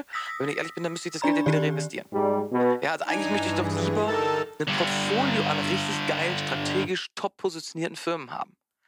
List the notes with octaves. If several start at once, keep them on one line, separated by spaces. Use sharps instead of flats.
D#6 E6 A#6 B6
D4 D5 A#5 B5
D#3 G4 D5
G#2 G3
B2
G2 E3 D4 D#4 G#5
G#4
D3 G3 D#4 A4 A#4 A5
G2 D3